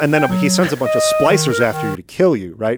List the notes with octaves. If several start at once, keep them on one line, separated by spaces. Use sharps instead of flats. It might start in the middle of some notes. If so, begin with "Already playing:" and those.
G5
F#3
D#5
D#3
A#4
D#3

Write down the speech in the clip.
And then he sends a bunch of splicers after you to kill you, right?